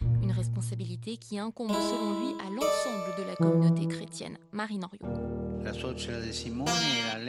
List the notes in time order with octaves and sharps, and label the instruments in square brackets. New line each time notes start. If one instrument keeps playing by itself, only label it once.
[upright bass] A#2
[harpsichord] G#3 E4
A4 D5 D#5
[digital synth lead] E3
[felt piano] D#1 G3 A#3
[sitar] A#3